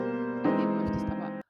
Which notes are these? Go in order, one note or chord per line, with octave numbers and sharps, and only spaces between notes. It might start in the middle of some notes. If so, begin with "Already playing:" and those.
Already playing: B2 G3 A#3 C5
E3 G#3 C4 D#4